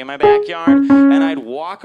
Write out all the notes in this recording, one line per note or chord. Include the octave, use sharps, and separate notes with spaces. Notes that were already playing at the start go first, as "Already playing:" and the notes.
G#4
C#4
C#4